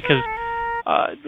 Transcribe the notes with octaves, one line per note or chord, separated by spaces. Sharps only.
B4
A#4
A4
A#4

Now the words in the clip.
because, uh,